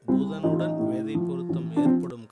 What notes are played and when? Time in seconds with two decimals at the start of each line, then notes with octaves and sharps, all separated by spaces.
0.08 C2 C4
0.43 A1 D#4
0.52 F4
0.59 D#4
0.79 A2
1.15 F3
1.49 A1
1.76 D4
1.85 F3 C4